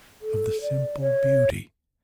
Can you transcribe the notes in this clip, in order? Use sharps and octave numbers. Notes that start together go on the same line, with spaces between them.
A4
D5
C#5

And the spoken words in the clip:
of the simple beauty